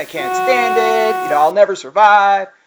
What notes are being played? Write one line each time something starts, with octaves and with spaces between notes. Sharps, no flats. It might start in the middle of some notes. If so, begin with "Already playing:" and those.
F#4